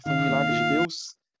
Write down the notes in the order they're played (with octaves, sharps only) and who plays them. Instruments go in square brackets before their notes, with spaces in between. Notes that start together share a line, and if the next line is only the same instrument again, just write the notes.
[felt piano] D#3 [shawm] F5
[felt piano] A#3
F4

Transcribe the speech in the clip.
Foi um milagre de Deus